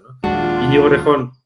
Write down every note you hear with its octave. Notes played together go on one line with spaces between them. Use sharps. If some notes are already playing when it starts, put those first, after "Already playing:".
A#1 D#2 G#3 D4 F4 F#4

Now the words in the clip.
¿no? Íñigo Rejón,